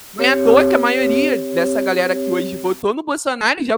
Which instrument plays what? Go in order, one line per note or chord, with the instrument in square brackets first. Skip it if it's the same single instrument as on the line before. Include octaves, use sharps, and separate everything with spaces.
[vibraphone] C4 G4 C#5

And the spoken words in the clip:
Não é à toa que a maioria dessa galera que hoje votou no Bolsonaro já